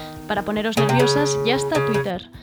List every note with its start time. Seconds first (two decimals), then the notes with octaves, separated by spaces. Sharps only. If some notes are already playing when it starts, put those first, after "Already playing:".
Already playing: D#3
0.77 C#3
0.89 C3
1.00 C#3
1.75 C#3
1.94 C#3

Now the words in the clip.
para poneros nerviosas ya está Twitter.